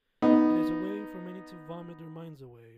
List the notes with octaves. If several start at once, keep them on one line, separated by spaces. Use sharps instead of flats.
B3 D#4